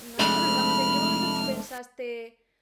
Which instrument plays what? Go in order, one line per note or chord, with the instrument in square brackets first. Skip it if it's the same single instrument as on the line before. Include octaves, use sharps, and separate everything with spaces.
[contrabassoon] F1 [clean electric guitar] G#3 A3 D4 [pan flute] B5 [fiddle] F6